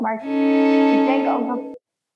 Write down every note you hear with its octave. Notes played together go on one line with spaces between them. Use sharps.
C#4 D#4 A4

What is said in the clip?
Maar ik denk ook dat